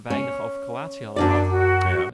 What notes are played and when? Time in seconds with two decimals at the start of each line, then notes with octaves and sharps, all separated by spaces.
0.10 C#4
1.16 F#2 A#2 D4 D5
1.48 F#4